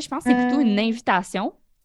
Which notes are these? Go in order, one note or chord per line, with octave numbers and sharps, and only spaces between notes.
B3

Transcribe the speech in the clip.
je pense que c'est plutôt une invitation,